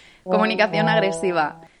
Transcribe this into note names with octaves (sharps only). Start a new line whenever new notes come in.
F#3
E3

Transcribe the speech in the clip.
comunicación agresiva